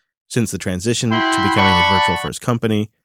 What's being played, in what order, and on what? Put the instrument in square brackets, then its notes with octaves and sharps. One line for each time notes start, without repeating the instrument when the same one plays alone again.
[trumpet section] E4 F#4 G5 B5 C6
D5 F#5 A5 B5 C#6